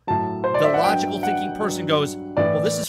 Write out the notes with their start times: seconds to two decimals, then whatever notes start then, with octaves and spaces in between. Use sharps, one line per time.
0.07 A2 F#3 A5
0.44 C5
0.54 D5
0.64 E5
0.74 F#5
0.84 G2 F#3 G5
1.23 F#5
1.61 G2 F#3
2.37 A2 E3 D5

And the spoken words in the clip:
the logical thinking person goes, well, this is